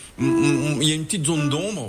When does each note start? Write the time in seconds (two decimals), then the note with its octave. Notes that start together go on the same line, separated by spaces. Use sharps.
0.19 E4
1.36 D4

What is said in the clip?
il y a une petite zone d'ombre.